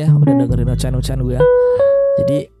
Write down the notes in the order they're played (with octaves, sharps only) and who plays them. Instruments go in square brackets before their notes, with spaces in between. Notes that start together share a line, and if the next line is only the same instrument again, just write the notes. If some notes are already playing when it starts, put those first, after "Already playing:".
[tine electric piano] D3
C#4
G#1
B4
C#5